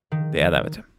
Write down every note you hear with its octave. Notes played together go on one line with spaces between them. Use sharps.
D#3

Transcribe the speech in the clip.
Det er det, vet du.